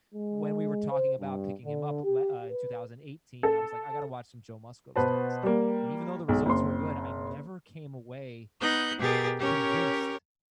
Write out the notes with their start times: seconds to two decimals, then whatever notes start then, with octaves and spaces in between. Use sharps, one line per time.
0.14 G#3
0.90 C5
1.19 G2
1.64 D3
2.04 G4
2.50 B4
3.43 A4
4.96 B2 B4 C5 A5
5.43 G3 A#3
6.28 B1 G#3
6.46 F#1 C4 C6
8.60 B3 D#4 F#6 G6
9.00 B2 G4 G#4 A#4 A6
9.40 C#4 G4 A#4 C#5